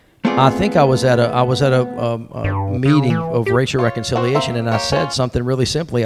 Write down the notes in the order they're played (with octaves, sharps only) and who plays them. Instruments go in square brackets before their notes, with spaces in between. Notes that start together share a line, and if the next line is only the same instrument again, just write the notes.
[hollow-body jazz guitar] A3 B3 C4 F4 G#4 D5
[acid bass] G2
C#3
E3
G4
[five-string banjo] F4 C#5
C4 F#4
A#3 C4 E5
A#3 G4 C#5
C#4 F4